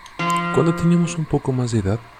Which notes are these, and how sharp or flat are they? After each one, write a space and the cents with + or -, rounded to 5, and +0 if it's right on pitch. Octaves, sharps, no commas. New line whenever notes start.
F3 -20